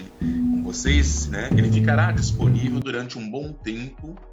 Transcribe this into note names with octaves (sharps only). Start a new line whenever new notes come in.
B3
D2
A2
A2
B2